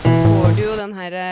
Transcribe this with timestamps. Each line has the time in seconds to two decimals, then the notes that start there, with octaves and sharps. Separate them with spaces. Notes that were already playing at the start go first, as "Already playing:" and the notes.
0.05 B2 E3
0.25 A2
0.44 A2